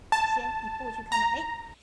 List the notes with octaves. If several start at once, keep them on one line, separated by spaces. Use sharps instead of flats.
A5
A#5